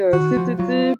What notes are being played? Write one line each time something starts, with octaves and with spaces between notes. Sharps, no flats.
D#3 F#4
F3
F#3 F4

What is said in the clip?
euh, cet été